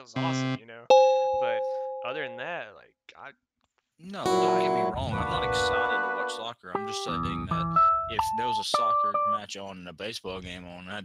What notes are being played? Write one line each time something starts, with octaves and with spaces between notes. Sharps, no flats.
C3
C5 G#5
A#2 F#3 E4 F#4
A#3 B3 D4 F#4 B4
G4
E2
E3
E5
A5
D5
D5